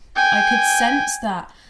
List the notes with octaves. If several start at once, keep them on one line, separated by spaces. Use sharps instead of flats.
G5 G#5